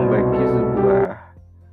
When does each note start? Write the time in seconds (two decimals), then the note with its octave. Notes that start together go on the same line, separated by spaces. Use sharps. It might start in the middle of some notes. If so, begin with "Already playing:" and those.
Already playing: C2 B2 C5
0.32 A4
0.77 G4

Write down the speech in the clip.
membagi sebuah